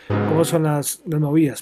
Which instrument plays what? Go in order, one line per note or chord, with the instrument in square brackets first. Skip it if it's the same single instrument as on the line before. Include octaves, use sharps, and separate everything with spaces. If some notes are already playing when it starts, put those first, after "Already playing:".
[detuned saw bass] G#2 [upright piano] C#3 F#3 B3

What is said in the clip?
cómo son las, las movidas.